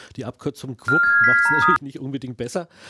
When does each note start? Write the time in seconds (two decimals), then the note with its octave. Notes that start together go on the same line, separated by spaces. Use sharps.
0.88 F6
1.03 G#6
1.24 B6
1.45 A#5
1.62 D#6